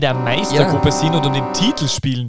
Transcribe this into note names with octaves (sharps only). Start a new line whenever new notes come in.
F#3 G3 C4 D4 D#4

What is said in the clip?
der Meistergruppe sind und um den Titel spielen,